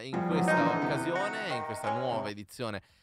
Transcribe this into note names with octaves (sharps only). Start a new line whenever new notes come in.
C#3 F3 G3
F3
E3 F#3
F3 A#3 D#4
D3 E3
C3 B3
D#4 F#4
D#3
G#3 C#4
C3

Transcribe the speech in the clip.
uh, in questa occasione, in questa nuova edizione